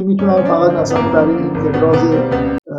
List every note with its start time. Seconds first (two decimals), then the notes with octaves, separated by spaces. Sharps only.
0.19 F#2 C#4
0.29 C4
0.37 F3 C#4
0.45 D4
0.58 D3
0.70 C4
0.77 G#1
0.90 B3
0.96 F#2 A#3
1.16 F3
1.35 D3
1.54 G#1
1.74 B2 B3
1.93 A#3 B3
2.12 G3 C4
2.31 C#2 B3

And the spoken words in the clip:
می‌تونم فقط مثلا برای این ابراز